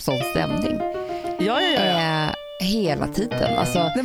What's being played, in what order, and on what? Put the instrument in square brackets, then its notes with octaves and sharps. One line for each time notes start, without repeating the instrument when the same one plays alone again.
[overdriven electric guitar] D5
[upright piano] F4 [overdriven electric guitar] D#5
[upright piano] D#4
D4
D#4
F4
F#4
F4
F4
D#4
[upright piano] D4 [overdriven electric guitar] D5
[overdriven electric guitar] B4
D5
[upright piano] F3
D3
D#3
[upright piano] B2 [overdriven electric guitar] D#5
[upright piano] A#2 [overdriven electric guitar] F5
[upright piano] B2 [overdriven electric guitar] D#5
[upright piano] D3 [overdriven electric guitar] F5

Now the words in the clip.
sån stämning Ja, ja, eh, hela tiden. Alltså, Nej,